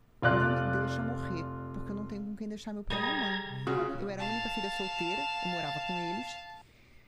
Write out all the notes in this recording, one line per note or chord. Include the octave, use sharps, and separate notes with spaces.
F1 F4 D5 F#6
G3 G#4 D#5 A#5 G#6
C#3 F4 F#4
F5 A5